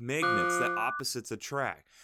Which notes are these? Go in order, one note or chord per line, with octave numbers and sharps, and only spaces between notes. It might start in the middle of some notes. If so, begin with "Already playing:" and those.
F3 D6 F#6